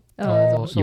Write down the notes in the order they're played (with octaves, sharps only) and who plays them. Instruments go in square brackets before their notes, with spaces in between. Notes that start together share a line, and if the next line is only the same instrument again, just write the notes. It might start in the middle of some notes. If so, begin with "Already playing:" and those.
[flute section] D#5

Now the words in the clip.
呃，怎么哦，说？